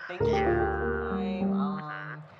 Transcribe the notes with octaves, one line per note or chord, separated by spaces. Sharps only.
D2 A#4
G4
D2 F4
G4
A#3
G3
G3